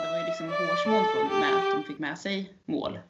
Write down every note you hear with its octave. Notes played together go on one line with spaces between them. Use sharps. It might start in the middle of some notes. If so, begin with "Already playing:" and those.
Already playing: E5
D5
A4
G4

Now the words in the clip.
Det var ju liksom hårsmån från med att de fick med sig mål.